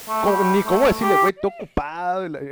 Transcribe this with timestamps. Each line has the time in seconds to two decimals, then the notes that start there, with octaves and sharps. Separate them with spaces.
0.08 A3
0.26 G3
0.65 A3
1.02 G4